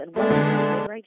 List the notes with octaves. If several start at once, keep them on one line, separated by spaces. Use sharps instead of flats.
G#3 A3 B3 D4
D3